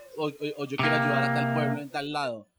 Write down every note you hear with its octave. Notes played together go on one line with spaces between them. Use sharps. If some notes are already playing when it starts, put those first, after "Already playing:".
C3 A#3